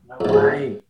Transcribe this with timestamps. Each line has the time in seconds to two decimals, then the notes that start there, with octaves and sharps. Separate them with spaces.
0.21 F2
0.25 G#2
0.29 C3
0.33 G#3